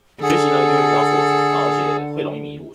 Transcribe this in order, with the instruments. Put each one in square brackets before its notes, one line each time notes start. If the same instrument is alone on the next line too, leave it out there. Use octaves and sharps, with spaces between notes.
[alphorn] D3 [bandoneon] G#4 [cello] A4 [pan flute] F#5